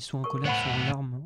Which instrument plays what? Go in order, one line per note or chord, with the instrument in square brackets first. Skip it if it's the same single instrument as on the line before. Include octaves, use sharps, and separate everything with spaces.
[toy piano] A#4 C#6
[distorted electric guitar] A2 B3 [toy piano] C5 F#5 B5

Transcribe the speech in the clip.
soit en colère, soit en larmes.